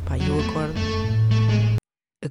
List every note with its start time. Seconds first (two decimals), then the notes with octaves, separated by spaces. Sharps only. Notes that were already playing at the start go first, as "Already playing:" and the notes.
Already playing: E2
0.21 F#3
0.39 A3
0.76 F#2 A3
1.04 A2
1.31 A3
1.49 G#3